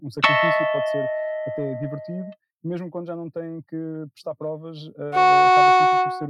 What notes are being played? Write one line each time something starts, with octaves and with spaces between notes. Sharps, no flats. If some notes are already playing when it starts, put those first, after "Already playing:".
D#5 E5 A5 C#6 E6
F#4